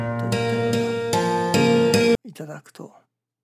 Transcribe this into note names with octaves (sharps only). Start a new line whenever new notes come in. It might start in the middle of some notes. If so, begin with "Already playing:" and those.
Already playing: A#2
A#3
A#3
F3
A#3
A#3